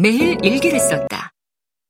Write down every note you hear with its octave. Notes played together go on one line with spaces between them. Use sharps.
C#2 C#3 F#3 A3 B4
B4
C#5
C#5
E5
C#5